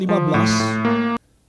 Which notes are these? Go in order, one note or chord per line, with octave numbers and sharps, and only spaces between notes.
F3
A2
A2
A#3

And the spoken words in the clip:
15